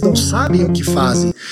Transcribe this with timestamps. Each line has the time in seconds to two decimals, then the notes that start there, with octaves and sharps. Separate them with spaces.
0.03 G#3
0.12 F2 C#3 A#3
0.50 F3
0.59 F#3
0.69 F3
0.87 F3
1.01 F#3
1.14 F3